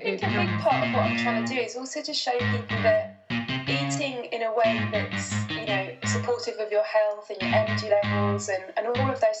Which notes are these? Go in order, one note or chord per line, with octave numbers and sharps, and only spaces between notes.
G#2
A#2
G#2
G#2
C3
A#2
G#2
A#2
G#2
G#2
G2
A#2
C3
C#3
A#2
G#2
G2
G2
G#2
D#3
C3
G#2
A#2
G#2
G#2
G#2
G#2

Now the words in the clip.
think a big part of what I'm trying to do is also to show people that eating in a way that's you know supportive of your health and your energy levels and, and all of those